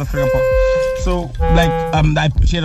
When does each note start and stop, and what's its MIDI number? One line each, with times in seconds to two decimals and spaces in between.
0.16 1.07 72
1.41 2.02 52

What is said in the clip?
Africa pho so like um I appreciate